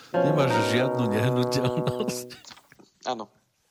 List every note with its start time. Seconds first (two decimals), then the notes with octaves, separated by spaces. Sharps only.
0.14 B2 F3 C#4
0.50 D#4 A#4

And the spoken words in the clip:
nemáš žiadnu nehnuteľnosť. Áno.